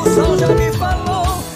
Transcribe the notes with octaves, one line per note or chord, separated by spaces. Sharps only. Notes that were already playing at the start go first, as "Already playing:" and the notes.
A4
A4
F#4
B4
A4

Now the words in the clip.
O sol já me falou